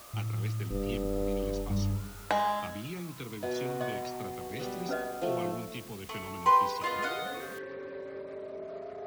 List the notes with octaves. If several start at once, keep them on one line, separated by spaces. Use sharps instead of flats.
A2
F1 G2
G2
G#3
B2 D#5
D#5 F#5 D6
G3 B3
C#4 B4 D#5
F3 A3
A3
G4 B4 C6
B3 F4 D#5
D#5 F5 F#5